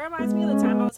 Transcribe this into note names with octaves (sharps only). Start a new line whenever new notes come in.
G#3 B3
C#4
B3